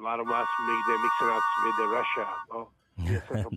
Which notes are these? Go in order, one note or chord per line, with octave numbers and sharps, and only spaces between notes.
A#5 C#6 D6 F#6